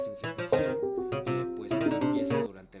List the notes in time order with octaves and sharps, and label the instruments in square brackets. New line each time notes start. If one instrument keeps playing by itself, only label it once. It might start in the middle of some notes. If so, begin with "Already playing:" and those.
Already playing: [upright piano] C#5
[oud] E3
F3
[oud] D#3 [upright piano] C5
[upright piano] A#4
G4
F#4
[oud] C#3 [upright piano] F#4
[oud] C3 [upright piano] F4
[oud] C#3 [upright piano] E4
[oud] D#3
[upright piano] D#4
[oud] D3
[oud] C3 [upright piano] D4
[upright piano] C#4
[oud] C#3 [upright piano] A#3